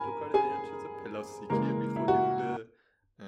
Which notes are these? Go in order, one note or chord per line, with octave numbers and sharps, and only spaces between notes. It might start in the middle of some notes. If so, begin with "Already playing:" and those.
Already playing: A#4 G#5 B5
G#4 G#5
C#3 E3 G#3 A#3 A#4
E4
F#4